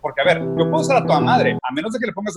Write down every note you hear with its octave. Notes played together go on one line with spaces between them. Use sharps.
E3
C3
E3
C3
C3
E3
B2
G#3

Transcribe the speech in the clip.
Porque, a ver, yo puedo ser a toda madre, a menos de que le pongas